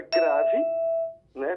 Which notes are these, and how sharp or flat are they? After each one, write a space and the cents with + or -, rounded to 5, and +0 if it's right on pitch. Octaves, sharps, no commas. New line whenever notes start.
E5 +0